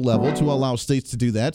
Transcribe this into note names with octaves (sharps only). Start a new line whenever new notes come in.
D3 F#3 B3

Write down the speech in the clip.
level to allow states to do that.